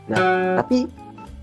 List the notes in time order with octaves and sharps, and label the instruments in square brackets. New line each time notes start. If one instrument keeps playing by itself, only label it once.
[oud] F#3